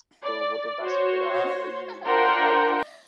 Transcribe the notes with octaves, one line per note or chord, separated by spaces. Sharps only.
D5
F#4 C5 C#5
D4 F4 A#4 C5 F#5 G5